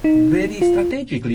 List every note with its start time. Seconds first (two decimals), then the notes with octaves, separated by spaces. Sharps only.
0.04 D#4
0.62 F4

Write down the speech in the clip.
Very strategically.